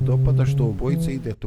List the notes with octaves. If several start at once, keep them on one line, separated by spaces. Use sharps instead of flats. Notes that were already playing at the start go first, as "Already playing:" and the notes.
Already playing: C3
C#3
E3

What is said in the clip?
dopada što obojice idete